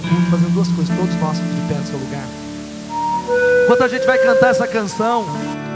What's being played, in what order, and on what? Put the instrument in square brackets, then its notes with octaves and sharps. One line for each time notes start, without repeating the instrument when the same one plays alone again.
[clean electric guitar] E3 F3
[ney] A#5
B4
C5
A#5